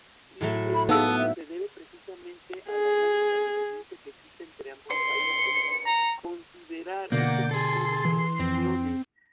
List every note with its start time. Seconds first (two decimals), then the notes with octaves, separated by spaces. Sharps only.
0.41 A2 F#3 A3
0.74 B5
0.89 B3 D#4 F5 A5 E6
1.18 E5
2.71 G#4
4.91 C6 C#7
5.86 A#5
7.12 B2 D3 A#3 D5 F#5 G6
7.51 G#4 A4 C6 A6
8.05 E3
8.39 F2 C4